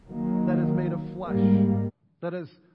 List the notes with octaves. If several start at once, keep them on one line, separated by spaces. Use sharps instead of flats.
D#3 F#3 A#3
G#2 G3 A#3